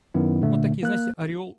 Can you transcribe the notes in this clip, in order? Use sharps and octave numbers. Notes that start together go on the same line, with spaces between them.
F#2 D#3 B3 E4
A#2 D3 A3
A#3 F#6